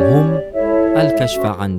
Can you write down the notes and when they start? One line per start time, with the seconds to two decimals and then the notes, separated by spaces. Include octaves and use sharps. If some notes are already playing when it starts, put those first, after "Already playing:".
Already playing: C#4 G4 C#5 D5
0.53 E4 A4 C#5 E5
1.32 C#4 F#4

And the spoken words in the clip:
هم الكشف عن